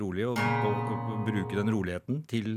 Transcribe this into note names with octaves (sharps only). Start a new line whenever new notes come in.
A#2 C#3 B3